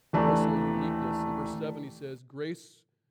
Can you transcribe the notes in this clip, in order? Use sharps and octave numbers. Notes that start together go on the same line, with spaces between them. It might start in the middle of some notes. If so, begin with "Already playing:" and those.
D#1 E3 A3 D4 A#5